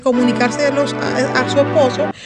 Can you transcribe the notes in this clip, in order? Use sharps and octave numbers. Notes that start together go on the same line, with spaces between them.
B2 A3 D4 B4
A4
G4
A2 G3 B3 D4 F#4
G4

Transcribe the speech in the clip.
comunicárselos a, a su esposo